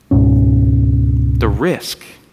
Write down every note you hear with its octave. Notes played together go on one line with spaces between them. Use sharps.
C#2 G#2 B2 C#4